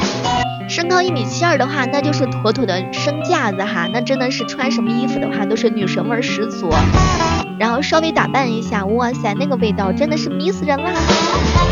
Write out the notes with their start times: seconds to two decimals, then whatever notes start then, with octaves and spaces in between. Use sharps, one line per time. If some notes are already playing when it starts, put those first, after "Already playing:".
Already playing: C4
0.13 B2
0.25 F#5
0.36 B2 F5
0.60 G3
0.84 C4
1.08 B2
1.32 B2
1.55 G3
1.79 C4
2.02 B2
2.26 B2
2.50 G3
2.73 C4
2.97 B2 D5
3.08 D#5
3.21 C#4 E5
3.45 G3
3.53 D#5
3.68 A#3
3.84 D#5
3.92 D3
4.15 C#4 E5
4.39 G3 D5
4.63 A#3 G#4
4.86 D3 G4
5.10 C#4
5.34 G3
5.58 A#3
5.81 D3
6.05 C#4
6.28 G3
6.53 A#3
6.76 D3
6.99 A#3 F#4
7.22 D3 F#4
7.31 G4
7.47 F#3
7.63 F#4
7.71 F2
7.94 A#3 G#4
8.18 D3
8.42 F#3
8.65 F2
8.89 A#3
9.13 D3
9.36 F#3
9.60 F2
9.84 A#3
10.08 D3
10.31 F#3
10.54 F2
10.78 E4 A4
11.02 G3